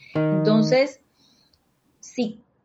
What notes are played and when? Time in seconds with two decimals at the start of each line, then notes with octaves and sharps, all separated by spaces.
0.15 D#3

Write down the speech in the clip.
Entonces, si